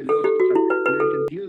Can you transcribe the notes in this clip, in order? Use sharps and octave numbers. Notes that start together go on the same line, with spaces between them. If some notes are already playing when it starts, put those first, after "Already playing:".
A4
G4
F#4
E4
B4
B4
A4